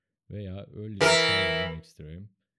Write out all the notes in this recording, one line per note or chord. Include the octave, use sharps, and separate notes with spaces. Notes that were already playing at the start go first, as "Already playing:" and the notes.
E3 A#4